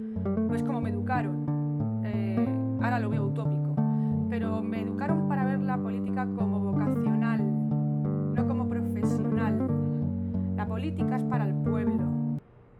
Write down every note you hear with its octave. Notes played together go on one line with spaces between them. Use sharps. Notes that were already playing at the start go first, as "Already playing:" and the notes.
Already playing: A3
F#2
G3
A3
D3 A#3
G2
D3
D3
A2
A2
A#3
A2 C4
A2
D3
D3
D3 A3
F#2
G2
G2
D3 G3
G2
G2
G2
G2 G3
D3 D4
C4
A#3
D3 A3
D3
D3
G2
G2 A#3
G2
D3 A3
A#3
A3
A#3
A3
G2 A#3
A3
C4
D3 A#3
F#2
F#2
F#2
D3 A3
D3
F#2 A#3
A3
D3 A#3